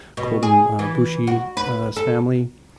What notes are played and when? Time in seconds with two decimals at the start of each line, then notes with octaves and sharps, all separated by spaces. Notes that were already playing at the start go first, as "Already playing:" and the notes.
0.17 B2
0.43 G#4
0.79 E3
1.27 F#4
1.57 B4
1.96 A4